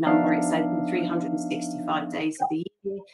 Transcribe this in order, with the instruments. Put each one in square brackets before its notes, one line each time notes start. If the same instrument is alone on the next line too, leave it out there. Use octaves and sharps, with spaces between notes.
[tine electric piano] F3 B3 D4 D#4 E5 F5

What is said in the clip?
number. It's open 365 days of the year,